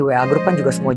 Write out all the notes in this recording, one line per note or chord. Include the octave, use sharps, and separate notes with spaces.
A#2 F3 G#3 C#4 C5 D#5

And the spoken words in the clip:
WA Group kan juga semua